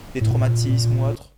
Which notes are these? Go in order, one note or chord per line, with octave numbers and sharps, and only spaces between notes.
A2
A#2
A#2